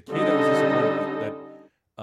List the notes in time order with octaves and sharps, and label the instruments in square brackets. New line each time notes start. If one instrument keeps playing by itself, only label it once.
[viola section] D3 G3 C#4 D#4 A4 D#5